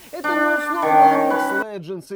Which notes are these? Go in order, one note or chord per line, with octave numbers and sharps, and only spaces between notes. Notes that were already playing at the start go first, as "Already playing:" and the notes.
D4
D#3
C#4
B4